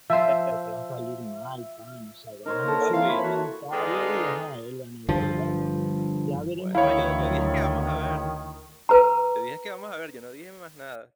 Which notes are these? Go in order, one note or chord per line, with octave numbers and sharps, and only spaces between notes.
F3 C5 E5
D#4 A#4 C5 C#5
A#3 A4
E3 C4 E4 F5
C#5 B5
F#4
D3 G#3 B3 D4 D#4 F4
G1 G2 F3
D2 D#3 E4 C#5 F5 B5
A#4 B4 A#5